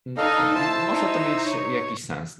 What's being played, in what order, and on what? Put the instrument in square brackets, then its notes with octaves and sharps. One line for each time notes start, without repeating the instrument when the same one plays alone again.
[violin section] D#4 [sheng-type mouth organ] A4 D#5 F5
[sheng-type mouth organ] E4 C5 E6 [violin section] A5
[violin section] D#4
[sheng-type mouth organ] C#5